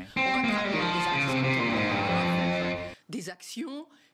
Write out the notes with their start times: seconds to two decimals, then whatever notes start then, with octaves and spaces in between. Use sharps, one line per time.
0.17 C4
0.44 A#3
0.49 G#3
0.64 G3
0.73 D#3
0.80 F3
1.12 C#3
1.27 C3
1.44 C3
1.60 A#2
1.68 G2
1.75 G#2
1.91 G2
2.07 F2